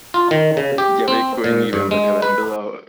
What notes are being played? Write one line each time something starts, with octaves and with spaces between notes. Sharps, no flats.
F4
D#3
C#3
G4
C4
A#2
G2
G#3
B4